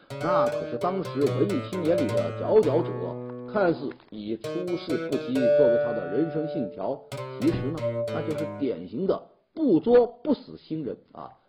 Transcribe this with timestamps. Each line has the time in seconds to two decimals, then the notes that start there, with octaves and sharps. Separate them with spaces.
0.10 C#3
0.21 D3
0.46 D3
0.52 D#3
0.81 C#3
1.05 C3
1.21 C3
1.27 B2
1.49 A2
1.73 G#2
1.85 G2
1.98 G#2
2.09 A#2
2.17 A2
2.63 B2
4.44 D#3
4.68 F#3
4.90 E3
5.12 D#3
5.35 D3
7.12 C#3
7.17 C3
7.42 C3
7.47 B2
7.78 A#2
8.08 A2
8.31 G2
8.38 G#2